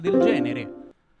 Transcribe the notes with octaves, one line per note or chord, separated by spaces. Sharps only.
G4
C4
F4
D4